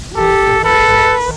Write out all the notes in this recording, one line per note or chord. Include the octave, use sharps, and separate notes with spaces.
G4 A4
A4 B4